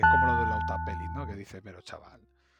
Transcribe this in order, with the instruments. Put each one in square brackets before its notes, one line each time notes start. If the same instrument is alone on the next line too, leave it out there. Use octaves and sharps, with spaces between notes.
[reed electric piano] E2 A5 F#6